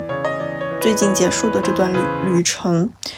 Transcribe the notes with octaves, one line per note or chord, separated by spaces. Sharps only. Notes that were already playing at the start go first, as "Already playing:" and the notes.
Already playing: E2 D5
C#3 C#5
D#5
E2 D5
C#5
E3
B4
E2 C#5
B4
E2
B4
E2 C5
C#3 B4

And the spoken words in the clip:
最近结束的这段旅旅程，